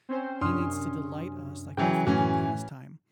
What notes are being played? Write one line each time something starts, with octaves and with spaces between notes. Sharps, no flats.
C4 C#4 C5
F#2 C3 C#4 D4 C6 D#6 F6
C#3 E3 F#3 G5
F#2 A2 E3 A3 C#4 F#4